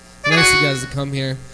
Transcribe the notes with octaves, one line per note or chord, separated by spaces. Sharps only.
D5
G#4
F#4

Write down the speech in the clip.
It's nice you guys to come here.